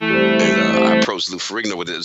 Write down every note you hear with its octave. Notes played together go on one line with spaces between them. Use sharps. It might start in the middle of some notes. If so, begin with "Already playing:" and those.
Already playing: E3 A3
G3 C4
E3
G3 C4